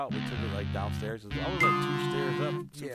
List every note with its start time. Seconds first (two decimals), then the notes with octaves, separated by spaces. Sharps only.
0.10 C#2 G#3 B3
0.36 F2 G#3
1.31 C2 D3 C#4
1.60 C#3 G3 F4 D#6 C7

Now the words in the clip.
out. We took it like downstairs. I was like two stairs up, two Yeah.